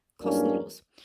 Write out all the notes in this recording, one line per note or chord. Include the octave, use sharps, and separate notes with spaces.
E2 G2 F#3 A#3 C#4 D4